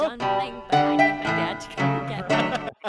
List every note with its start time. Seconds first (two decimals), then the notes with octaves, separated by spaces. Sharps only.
0.20 B2 G3
0.72 D3 D5 F#5
0.76 G3
0.99 E5 G5
1.25 A2 E3 A3
1.77 C#3 F#3 A3
2.29 D3 F#3 A3 C#5 E5